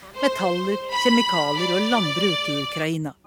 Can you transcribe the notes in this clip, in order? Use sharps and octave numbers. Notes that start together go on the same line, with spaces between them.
C5
B5
D5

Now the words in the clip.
metaller, kjemikalier og landbruk i Ukraina.